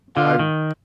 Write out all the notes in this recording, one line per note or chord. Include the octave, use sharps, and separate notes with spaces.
D3 F4
D#3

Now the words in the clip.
I I